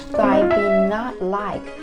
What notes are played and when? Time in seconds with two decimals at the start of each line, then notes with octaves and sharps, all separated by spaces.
0.14 D5
0.23 C4
0.32 D#4
0.41 F4
0.51 E5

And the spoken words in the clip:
though I be not like